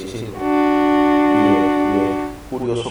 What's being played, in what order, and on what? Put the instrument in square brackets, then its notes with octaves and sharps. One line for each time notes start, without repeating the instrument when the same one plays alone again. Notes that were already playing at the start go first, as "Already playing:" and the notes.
[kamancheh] D4 F#4